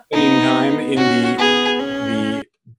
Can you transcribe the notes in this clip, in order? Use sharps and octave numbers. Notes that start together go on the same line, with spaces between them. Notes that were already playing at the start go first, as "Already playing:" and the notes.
B3 D#4
C#4 F#4
B3 G#4
C#4